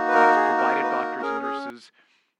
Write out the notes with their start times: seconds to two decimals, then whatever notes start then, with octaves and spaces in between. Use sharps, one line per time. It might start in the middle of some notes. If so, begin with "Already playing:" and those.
Already playing: A#3 D#4 F#4
0.08 B4
0.15 A#4
0.36 G#4
0.58 A#4
0.83 B4
0.90 A#4
1.22 C#4 G#4 A#4
1.43 G#4